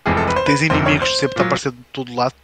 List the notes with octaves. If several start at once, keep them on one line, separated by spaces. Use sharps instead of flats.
F1 F2 C3 E3 G#3 G#4
A4
B4
C5
B4
F1 F2 C3 D#3 C5
C#5
C5
A#2 F#3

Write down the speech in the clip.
tens inimigos sempre a aparecer de todo lado.